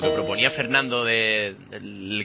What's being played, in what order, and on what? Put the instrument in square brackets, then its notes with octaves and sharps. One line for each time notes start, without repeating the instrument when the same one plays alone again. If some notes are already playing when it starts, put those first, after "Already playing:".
[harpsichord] D#3 E4 A#4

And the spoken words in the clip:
que proponía Fernando del